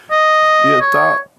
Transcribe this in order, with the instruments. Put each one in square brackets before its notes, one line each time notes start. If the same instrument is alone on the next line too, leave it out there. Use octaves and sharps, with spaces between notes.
[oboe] D#5
C#5